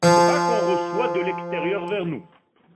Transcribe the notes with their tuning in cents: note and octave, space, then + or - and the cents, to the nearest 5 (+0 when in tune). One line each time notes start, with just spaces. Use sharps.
F3 -15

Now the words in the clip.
Ce n'est pas qu'on reçoit de l'extérieur vers nous.